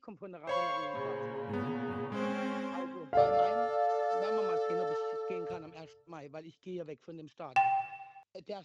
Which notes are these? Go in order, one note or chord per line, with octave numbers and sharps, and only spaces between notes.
C5 C#5 F5 B5 C#6
A#2 C#3
B3
G#3 C4 C#4 C5
A4 D5 F5
G5